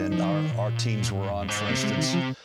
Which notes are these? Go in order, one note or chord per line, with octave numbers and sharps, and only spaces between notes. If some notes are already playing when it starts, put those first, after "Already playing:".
Already playing: D#4
F3
D#3
A#2
G#2
F2
G#2
C3 A#3
G#3
D#3
F3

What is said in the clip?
And our, our teams were on, for instance,